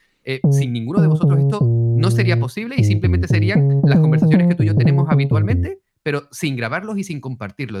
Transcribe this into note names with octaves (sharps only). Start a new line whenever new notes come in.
C#3
D#3
C#3
A#2
G#2
F2
G#2
C#3
C#3
D#3
D#3
F3
G#2
A#2
C#3
C#3
G#2
F2